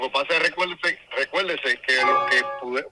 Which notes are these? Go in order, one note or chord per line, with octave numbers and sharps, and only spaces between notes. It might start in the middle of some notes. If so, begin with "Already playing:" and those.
C#5 G#5 D6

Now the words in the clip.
que pasa es recuérdese, recuérdese que lo que puede,